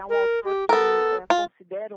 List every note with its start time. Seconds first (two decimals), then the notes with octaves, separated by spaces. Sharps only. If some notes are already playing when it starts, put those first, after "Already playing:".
0.09 A#4
0.45 G4
0.69 B3 A4 A#4
1.30 F4